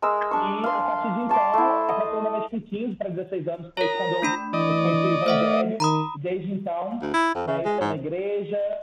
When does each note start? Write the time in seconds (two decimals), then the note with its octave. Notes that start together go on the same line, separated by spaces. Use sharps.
0.02 G#3 A#4 E6
0.31 D4 C#6
0.64 F5 C6
1.29 C#5 A5 C6 D6
1.54 A3 E4
1.89 D#5
3.77 A#4 C#5 A#5
4.22 A3 D4 B5
4.53 E3 D5 D#5
5.26 A3 C5 E5 F#5
5.80 D#3 A#5 B5 D#6
7.02 D2
7.14 E4
7.35 F2
7.47 C#3
7.65 G#3
7.81 G#2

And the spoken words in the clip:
e a partir de então, aproximadamente com 15 para 16 anos, foi quando eu, eu conheci o evangelho, desde então, né, estou na igreja,